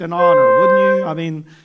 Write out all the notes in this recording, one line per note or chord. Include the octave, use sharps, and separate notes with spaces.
C5